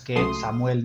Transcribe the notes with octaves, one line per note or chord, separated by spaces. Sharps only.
C#2 C#3 F#3 A3 C6 D#6